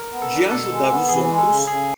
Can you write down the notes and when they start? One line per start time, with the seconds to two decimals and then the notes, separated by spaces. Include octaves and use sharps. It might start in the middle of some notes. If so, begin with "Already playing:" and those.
Already playing: A#4
0.12 B3
0.22 A4
0.32 D4
0.51 B2 A4
0.70 G#3
0.89 B3
1.09 E3 G#4
1.29 G#3
1.39 A4
1.48 C#3
1.67 C#3 G#4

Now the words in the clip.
de ajudar os outros